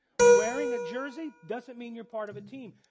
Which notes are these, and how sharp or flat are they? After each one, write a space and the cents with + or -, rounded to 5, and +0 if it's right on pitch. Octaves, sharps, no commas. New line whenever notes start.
B4 -45